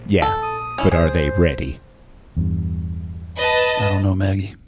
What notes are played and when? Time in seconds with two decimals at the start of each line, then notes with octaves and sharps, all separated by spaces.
0.22 A4
0.42 D#6
0.78 C#4 E4
0.91 G#4 C5
2.37 E2 G2
3.38 B4 D#5 A5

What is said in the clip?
Yeah, but are they ready? I don't know, Maggie.